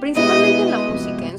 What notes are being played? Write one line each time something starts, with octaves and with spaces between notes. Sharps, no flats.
B2 G#3 B3 E4 G4 D#5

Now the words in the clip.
principalmente en la música, en